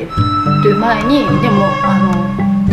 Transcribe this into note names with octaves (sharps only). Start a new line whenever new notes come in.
E6
C#5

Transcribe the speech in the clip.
帰る前にでもあの